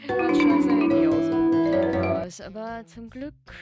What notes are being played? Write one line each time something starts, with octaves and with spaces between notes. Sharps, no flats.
F#4 B4
E4
F#3 D4
D4
F#3 C#4
B3 D4
E4
E3 C#5
E3
B3
E3
D5
F#2 C#5
B4
F#2 C#5
E5